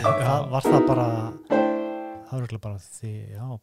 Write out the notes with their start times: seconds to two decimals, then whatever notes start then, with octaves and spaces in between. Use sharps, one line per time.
0.04 C#5 E5 C#6 D6
0.64 B3 D#4 E4 F#4 G#4 A#4
1.50 A3 D4 E4 C5 G5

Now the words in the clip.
Já. það, Var það bara það var örugglega bara því, já,